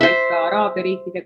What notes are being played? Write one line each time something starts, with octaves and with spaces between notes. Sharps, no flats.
C5 E5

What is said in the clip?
vaid ka Araabia riikide